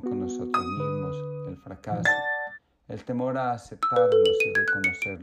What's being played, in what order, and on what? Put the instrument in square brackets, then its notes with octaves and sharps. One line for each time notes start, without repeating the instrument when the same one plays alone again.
[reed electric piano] B3 F#4
[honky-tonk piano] D#6
[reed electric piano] D3 B4
A#2 E3 F3
[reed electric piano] D5 F#5 A5 [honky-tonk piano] A6
[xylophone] E6
B4
A4
F#7
D#7
G#6
F#6
C#7
D7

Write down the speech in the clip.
con nosotros mismos, el fracaso, el temor a aceptarnos y reconocer